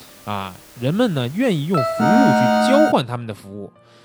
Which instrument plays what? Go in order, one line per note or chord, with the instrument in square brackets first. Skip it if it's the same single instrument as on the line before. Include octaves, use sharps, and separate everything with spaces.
[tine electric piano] E5 E6
[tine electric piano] A3 [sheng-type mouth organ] D#4 F#5 F6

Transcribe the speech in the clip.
啊，人们呢愿意用服务去交换他们的服务。